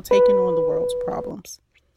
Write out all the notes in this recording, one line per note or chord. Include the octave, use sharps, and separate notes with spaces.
B4